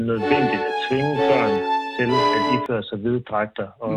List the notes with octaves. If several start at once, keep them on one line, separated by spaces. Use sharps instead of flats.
D4 F#4 A4 A5
G#5
C#4 F#4 A4 A5
A5
A3 D4 G#4 B5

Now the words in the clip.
nødvendigt at tvinge børn til at iføre sig hvide dragter og, mm.